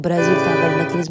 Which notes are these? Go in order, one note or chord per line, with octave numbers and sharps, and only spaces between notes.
A2 C#3 G4 B4 D5 G5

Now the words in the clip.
Brasil estava ali naqueles